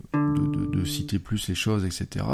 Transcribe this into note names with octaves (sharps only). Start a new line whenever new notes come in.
D3